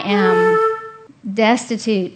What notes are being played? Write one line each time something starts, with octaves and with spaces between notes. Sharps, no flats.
G#4
A4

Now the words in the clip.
am destitute